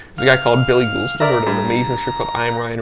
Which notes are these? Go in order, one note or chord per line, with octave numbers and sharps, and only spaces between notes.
F5
A#4 D5 E5 A#5
G2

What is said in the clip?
There's a guy called Billy Goulston who wrote an amazing script called I Am Ryan